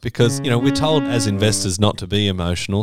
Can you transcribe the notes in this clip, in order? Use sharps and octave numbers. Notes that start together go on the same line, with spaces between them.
C#3
C#4
C#4
G2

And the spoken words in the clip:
Because you know we're told as investors not to be emotional.